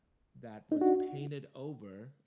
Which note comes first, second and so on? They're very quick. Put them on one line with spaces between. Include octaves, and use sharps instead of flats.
D#4 D4 F#4